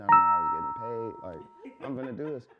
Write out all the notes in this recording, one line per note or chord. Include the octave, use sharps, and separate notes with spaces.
A#5 E6